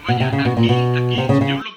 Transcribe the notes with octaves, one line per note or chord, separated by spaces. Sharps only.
B2
C3
C#3
B2
A#2
B2
C3
C#3
C#3